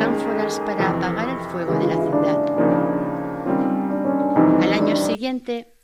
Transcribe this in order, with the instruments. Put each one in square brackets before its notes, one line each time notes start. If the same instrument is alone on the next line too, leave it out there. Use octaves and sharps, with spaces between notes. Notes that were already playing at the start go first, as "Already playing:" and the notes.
Already playing: [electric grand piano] D#2 D#3 G#3 C#4
[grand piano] G#4
A4
[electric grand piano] F2 C3 E3 [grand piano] A4
[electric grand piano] C#3 E3 G#3 [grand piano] G4
[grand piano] F4
E4
D4
[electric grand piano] D#2 C#3 F3 A#3 D#4 [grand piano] D4
[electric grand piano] D#3 G3 C4 F4 [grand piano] C#4
[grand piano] D4
C#4
D4
[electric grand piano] F2 C3 E3 G3 [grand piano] D#4
[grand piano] D4